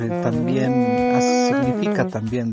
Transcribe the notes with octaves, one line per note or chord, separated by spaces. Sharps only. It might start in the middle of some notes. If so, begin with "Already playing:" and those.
F3
D#3
F3
G#3
B3
C#4
B3
G#3
G#3
F#3